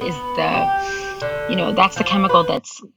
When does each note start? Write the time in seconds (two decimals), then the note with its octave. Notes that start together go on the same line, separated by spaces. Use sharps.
0.01 B3
0.54 G4
1.22 D3
1.96 F3
2.29 B4